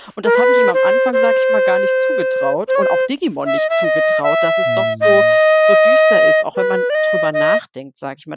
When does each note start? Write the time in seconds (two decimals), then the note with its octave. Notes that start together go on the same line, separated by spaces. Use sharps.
0.25 A#4
0.35 B4
0.74 C5
1.13 C5
2.68 C5
2.75 C#5
2.82 C5
3.46 E5
3.58 D#5
3.70 E5
3.84 D#5
4.23 E5
5.01 D#5
6.56 B4
6.90 D5
6.95 D#5
7.33 D#5